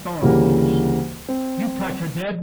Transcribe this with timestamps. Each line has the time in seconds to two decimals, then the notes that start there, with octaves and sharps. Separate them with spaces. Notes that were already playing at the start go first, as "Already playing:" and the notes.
0.22 D2 C#3 E3 G3 A#3
1.28 C4